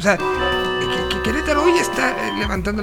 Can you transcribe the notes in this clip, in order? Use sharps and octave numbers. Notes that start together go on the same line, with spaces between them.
D#4 F#4 C5 B5 D6 G6 E7
F#3 B3 D#4 G#4 E6 A6 F#7
B4 C5 A6
G3 F4 D#5 E6
G7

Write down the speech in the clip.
o sea, que, que Querétaro hoy está eh, levantando